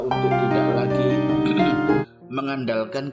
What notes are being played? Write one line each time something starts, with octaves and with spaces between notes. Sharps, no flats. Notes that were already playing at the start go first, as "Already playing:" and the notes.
C3 G3 G4 G5
F4 F5
D#4 D#5
C3 G3 D#4 D#5
D4 D5
D#4 D#5
D3 G3 D#4 D#5
F4 F5
C3 D#3 G#3 G#4 G#5